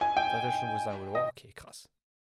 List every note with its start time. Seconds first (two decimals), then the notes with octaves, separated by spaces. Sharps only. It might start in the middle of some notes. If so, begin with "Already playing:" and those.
0.01 G#5
0.17 G5
1.15 D#5